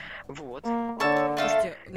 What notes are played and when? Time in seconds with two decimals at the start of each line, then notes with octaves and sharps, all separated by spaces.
0.65 A#3
1.00 D3 C#5 A5 E6
1.37 A3 F4 A4